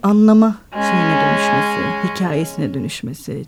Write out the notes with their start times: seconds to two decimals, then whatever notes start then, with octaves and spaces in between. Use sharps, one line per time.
0.74 G#3 C#4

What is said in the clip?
anlama şeyine dönüşmesi, hikayesine dönüşmesi.